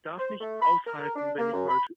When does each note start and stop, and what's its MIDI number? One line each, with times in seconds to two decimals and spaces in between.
0.18 0.33 72
0.41 0.56 57
0.62 0.77 83
0.87 1.12 70
1.16 1.32 62
1.38 1.52 58
1.53 1.65 42
1.68 1.82 83